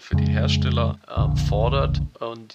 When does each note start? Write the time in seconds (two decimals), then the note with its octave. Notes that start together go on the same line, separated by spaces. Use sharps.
0.13 F2 C#3 G#3
1.17 E1 A#1 D3